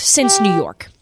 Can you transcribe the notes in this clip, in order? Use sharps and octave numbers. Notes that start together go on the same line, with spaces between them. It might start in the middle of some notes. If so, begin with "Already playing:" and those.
G4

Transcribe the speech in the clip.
since New York